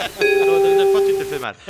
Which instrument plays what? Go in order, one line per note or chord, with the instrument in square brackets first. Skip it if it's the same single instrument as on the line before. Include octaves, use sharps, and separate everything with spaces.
[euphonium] G4 [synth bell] G#4